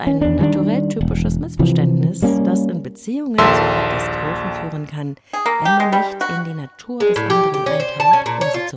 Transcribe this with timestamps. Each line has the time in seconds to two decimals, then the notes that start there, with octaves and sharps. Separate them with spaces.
0.07 C#4
0.21 E2 D4
0.39 D#3 G3 C4 D4
1.01 E1
1.59 C3 E3 F3
2.22 G3 A#3 C#4
3.38 A#1 D#2 A4 E5 C6 E6
5.33 G#4
5.46 A#3
5.65 G4
5.80 G#3
5.92 G3
6.21 F#4
7.00 G#3
7.16 A2
7.30 G4
7.54 G4
7.66 C#4
7.80 C5
8.00 A5
8.13 C#4
8.26 A#2
8.41 C#5
8.54 F4